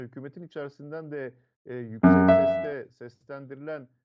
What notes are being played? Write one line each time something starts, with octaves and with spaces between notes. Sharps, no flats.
F#2
E5